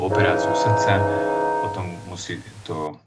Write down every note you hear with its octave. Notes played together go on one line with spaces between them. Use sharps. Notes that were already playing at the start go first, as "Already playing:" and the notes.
G#2 C#3 E3 D#4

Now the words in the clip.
operáciu srdca, potom musí to